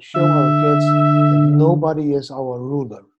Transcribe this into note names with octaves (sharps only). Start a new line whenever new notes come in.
D3 E5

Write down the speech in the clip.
Show our kids that nobody is our ruler.